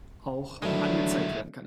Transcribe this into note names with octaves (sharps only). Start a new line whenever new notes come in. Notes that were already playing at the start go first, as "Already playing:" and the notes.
D2 G2 D#3 F#3 G#3 D4 E4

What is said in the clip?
auch angezeigt werden kann.